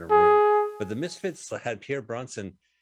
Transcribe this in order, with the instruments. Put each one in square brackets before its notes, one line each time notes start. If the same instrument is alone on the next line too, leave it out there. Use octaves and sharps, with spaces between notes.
[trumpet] G#4